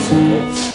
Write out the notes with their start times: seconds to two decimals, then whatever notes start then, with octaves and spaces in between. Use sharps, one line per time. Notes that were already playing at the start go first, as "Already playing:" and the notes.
Already playing: G#3 B3
0.11 D#3